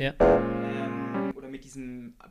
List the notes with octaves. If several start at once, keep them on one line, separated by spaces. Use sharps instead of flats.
E2 A#2 G#3 C#4 F4 C5
G3 C#4